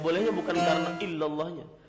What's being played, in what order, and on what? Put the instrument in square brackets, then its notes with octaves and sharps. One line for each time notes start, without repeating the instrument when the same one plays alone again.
[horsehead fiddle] A3 D#4
[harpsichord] F3 F4 [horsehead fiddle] E4 F5